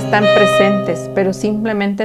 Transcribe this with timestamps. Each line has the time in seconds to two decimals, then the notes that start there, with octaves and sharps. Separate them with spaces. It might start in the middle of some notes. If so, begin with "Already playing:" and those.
Already playing: C3 D#3 G#3 C#4
0.22 D#5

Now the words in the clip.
están presentes, pero simplemente